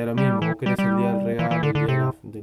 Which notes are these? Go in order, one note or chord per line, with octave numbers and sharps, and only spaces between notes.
G3
E3
G3
G3
E3
E3
D3
D3
C3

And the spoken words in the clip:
da lo mismo, vos querés el día del regalo, el día de, la, de,